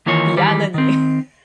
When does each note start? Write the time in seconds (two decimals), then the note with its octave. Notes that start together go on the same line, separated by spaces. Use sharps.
0.06 D#3 E3 A#3 F4 C#5
0.37 D#3 E3 G3 D5
0.74 D#3 C4